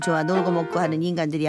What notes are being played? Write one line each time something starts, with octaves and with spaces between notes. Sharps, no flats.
F5 A#5 F#6
F4 G4 A#4 E5 G5 A5
G#1 A4
A#2 C5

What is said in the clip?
좋아 놀고 먹고 하는 인간들이